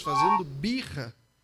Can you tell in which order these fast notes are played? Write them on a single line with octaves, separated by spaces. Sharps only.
C#6 G5 A5 A#5